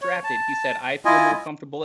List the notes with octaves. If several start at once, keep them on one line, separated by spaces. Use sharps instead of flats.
C#5
A5
E4 F4 D#5 G#5